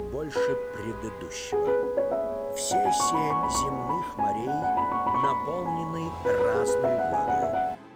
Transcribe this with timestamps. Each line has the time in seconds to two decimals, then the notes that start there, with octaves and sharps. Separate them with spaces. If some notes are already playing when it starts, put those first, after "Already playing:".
Already playing: G#4
0.36 B4
1.52 G#4
1.67 B4
1.83 B4
1.97 C#5
2.11 E5
2.71 F#5
2.85 G#5
3.00 C#6
3.14 B5
3.30 C#6
3.43 B5
3.55 C#6
3.89 B5
4.19 G#5
4.47 F#5
4.62 F#5
4.77 B5
4.92 C#6
5.06 B5
5.14 C#6
5.23 B5
5.65 G#5
6.25 B4
6.39 B4
6.54 G#4
6.68 B4
6.84 E5
6.98 F#5
7.12 G#5
7.28 F#5
7.42 E5
7.53 F#5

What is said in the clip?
больше предыдущего. Все семь земных морей наполнены разной влагою.